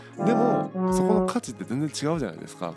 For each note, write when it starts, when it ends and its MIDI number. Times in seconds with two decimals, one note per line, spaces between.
0.19 0.64 51
0.19 0.64 55
0.19 0.64 57
0.19 0.64 60
0.19 0.64 65
0.75 1.27 54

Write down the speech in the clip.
でもそこの価値って全然違うじゃないですか。